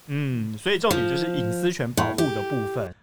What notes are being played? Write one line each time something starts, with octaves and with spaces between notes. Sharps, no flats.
F3
A2
G4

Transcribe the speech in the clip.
嗯，所以重点就是隐私权保护的部分。